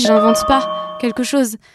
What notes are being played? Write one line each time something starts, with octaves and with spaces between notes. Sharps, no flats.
D#5
D#6
C#6
D#6
C#6